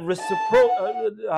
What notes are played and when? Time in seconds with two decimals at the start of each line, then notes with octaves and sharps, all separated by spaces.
0.19 A5
0.64 F#5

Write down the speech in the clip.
reciprocal uh,